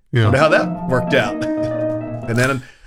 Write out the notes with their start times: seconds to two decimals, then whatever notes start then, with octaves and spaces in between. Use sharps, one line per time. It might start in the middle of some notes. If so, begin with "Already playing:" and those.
0.24 A#3 E5
0.41 D#4
0.57 F3 E5
0.75 F3
0.91 F3 D#5
1.07 A#3 E5
1.24 D#4 D#5
1.41 D#4
1.57 A#2 D#5
1.71 D5
1.74 D#4 D#5
1.89 A#2
2.01 E5
2.07 A#2
2.23 A#2 E5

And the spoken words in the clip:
Yeah. Wonder how that worked out. And then